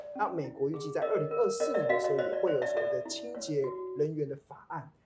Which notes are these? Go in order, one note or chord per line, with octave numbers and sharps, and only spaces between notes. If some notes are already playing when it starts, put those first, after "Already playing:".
Already playing: D5
C#4
E4
G#4
A#4 C#5 D#5
A#4
A#4 C#5 D#5
D5 E5
F#4 D#5 F5
C#5 D#5
C5 C#5 D#5
D5
C5 C#5
D5 E5
A4 D5 E5
E4
C#5
F#4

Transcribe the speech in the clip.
那美国预计在二零二四年的时候也会有所谓的清洁能源的法案。